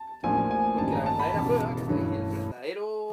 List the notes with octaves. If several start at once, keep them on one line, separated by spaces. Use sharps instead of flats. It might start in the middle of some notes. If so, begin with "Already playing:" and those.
Already playing: A5
A1 A2 F3 A#3 D4 G#5
G#5
A1 G2 D#3 G3 A5
A#5
A5
B5
E1 E2 C#3 A5
G2 E3 A3 C#4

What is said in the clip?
¿cachai? Porque la verdadera prueba, ¿cachai? el verdadero...